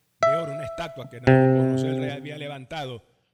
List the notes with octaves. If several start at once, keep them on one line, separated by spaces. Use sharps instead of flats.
E5
C3